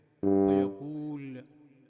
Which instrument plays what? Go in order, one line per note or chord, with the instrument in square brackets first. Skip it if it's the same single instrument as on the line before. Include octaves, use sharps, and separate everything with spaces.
[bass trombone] G2